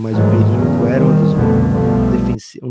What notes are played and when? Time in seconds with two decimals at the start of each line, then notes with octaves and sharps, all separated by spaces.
0.11 G#2 D#3 E3 F#3 G#3 A3
0.55 E2 C#3
0.92 A#2 D#3 G3 C4
1.34 C2 F2 B2 D3 A3 B3
1.70 B1 B2 F3 G3 A3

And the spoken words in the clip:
mas o perímetro era um dos, um